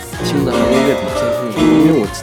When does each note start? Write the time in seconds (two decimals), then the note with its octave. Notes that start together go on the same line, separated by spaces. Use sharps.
0.20 A#1
0.52 G3 A#3 C4 D4 A#4
0.72 G#4 B4 C5 D#5 E5
1.15 D4
1.57 D#3 E3 A3 D#4 B4 E5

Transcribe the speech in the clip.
听的韩国音乐比之前听的多，因为我